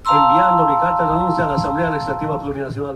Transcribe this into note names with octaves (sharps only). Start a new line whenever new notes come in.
F5 A5 A#5 C6 E6